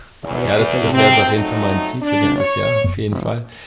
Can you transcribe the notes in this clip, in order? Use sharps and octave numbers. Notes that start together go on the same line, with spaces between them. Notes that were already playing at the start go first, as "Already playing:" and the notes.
E2
C3 D#3 F3 C4
F2 F#3 A3 D#4
D4
C#5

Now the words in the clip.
Aber ja, das, halt das wäre jetzt auf jeden Fall mal ein Ziel für nächstes Jahr, auf jeden Fall.